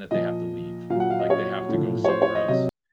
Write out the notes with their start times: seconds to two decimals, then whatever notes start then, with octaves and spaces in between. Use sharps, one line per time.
0.11 A#2 F3 D#5
0.90 A#2 F5
0.95 F#3
1.00 F#5
1.10 F5
1.20 D#5
1.30 C#5
1.69 A2 F3
2.04 C#5
2.08 C5
2.22 C#5
2.35 D#5
2.48 C3 F#3 D#5